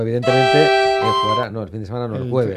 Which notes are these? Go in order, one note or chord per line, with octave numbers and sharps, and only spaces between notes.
G4 E5
C6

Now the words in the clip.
evidentemente eh, jugará, no, el fin de semana no, el, jueves.